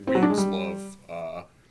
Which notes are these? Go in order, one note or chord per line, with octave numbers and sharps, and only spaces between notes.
C4
F#3
D4
G#3
G3